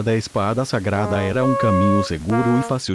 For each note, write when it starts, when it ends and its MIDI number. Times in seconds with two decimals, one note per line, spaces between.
0.96 1.27 56
1.41 2.03 73
2.31 2.68 58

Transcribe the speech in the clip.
da espada sagrada era um caminho seguro e fácil